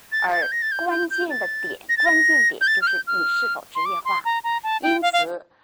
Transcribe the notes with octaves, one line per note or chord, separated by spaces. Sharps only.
A6
A6
G6
A#6
A6
G6
G6
G6
A6
A#6
A6
A#6
G6
A6
F6
G6
F6
C6
D6
C6
A#5
A#5
A5
G5
F5
F5